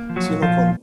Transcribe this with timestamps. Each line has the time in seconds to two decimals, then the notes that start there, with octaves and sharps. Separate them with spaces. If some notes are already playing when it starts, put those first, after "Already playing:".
Already playing: A#3
0.09 F3
0.16 F#3 F#4
0.30 A#2
0.42 F3 F4
0.48 A#2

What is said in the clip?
sino con